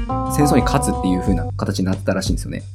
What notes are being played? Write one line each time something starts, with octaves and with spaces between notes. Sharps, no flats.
C4
B3